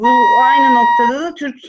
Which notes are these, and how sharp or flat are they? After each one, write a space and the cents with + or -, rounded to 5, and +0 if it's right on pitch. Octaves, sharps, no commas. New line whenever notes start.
A#5 +30